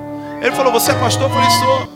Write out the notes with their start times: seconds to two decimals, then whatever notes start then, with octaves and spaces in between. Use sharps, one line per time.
0.50 F4 G#4 C#5 F5 F#5
0.85 G#2 B2 B4 D#5 F#5
1.30 A#3 F4 B5 C6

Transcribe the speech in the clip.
Ele falou, você é pastor? Eu falei, sou.